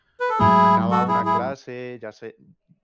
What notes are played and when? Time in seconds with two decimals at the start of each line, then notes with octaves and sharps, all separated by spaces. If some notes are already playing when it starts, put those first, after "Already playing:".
0.20 B4
0.29 A4
0.39 G#2 F#3 A3 E4 G#4
0.91 F#4 A4
1.08 E4 G#4
1.25 E4 G#4